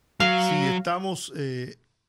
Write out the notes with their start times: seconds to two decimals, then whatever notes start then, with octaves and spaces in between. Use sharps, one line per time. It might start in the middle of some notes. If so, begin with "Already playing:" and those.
0.20 F#3 F5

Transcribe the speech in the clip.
Si estamos eh,